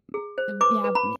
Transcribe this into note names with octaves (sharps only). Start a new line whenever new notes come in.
G#4
C5
B4 D6
B4
B5